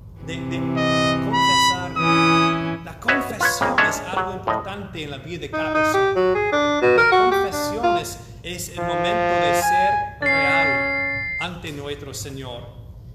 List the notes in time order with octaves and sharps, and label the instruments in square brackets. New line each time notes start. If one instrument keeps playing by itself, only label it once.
[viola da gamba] C3 E3
[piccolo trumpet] D#5
B5
[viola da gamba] E3 C#4 E4 [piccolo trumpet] D#6
[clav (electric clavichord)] F#4 B4 C#5 D#5 E5 F#5
F4 B4 C#5
F2 C#3 A#3
G#3 C#4 D4 C#5 E5
F#3
A2 D#5
[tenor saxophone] D#4
D#4
G4
F#3
G#4
D4
B2
A#4
F#4
G4
D4
F4
[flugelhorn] F3
G#5
[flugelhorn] C#4 [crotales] A6 C7